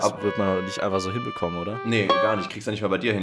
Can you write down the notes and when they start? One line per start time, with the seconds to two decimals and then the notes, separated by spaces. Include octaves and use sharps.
0.16 B4 C#5
0.92 D5
1.72 G4
2.09 C#5 G5 D6